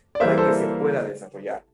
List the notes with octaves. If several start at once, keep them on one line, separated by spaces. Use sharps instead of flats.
D5
E3 G3 A#3 C5 E5
A4 C5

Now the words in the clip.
para que se pueda desarrollar.